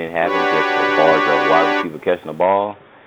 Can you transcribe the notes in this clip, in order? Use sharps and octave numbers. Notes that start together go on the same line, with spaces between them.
D4 F#4 G4 B4 C#5